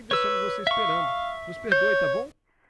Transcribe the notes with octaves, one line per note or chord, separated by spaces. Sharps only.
B4 C#5 E6
E5 F5 C#6
C#5 G6